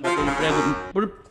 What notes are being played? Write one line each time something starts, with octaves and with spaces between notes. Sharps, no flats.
F3
G2
C#3
B2
F#2